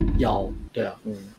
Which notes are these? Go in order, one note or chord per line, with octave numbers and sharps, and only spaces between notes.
E4
D4
E4